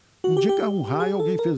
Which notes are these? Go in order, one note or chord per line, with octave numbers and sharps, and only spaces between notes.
F#4
G4
G4
G#4
A4
A#4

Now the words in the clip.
Um dia caiu um raio, alguém fez